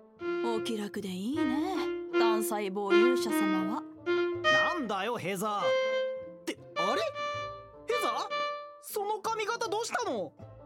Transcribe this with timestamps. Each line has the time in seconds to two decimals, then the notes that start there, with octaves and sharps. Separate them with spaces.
0.21 F4
1.37 D#4
1.76 F4
2.14 F4
2.91 F4
3.30 D#4
4.07 F4
4.45 D#5
5.60 C5
6.77 D5
7.16 D5
7.92 D5
8.31 D5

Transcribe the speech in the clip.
お気楽でいいね。単細胞勇者様は。なんだよヘザーってあれ？ヘザー？その髪型どうしたの？